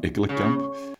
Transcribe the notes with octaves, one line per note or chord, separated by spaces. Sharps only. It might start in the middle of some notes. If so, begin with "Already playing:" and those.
C#3